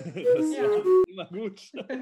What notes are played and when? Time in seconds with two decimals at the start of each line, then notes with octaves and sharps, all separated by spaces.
0.24 B4
0.37 D#4
0.56 G#4
0.84 F#4